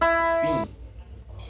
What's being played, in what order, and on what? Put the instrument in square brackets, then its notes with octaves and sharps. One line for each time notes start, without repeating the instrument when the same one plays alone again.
[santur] E4